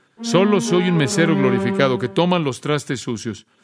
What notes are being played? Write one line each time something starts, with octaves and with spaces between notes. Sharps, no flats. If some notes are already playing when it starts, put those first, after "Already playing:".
A#3
G#3
G3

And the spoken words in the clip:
Solo soy un mesero glorificado que toma los trastes sucios.